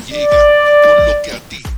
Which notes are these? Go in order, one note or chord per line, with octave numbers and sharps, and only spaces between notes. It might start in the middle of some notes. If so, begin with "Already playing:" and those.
D5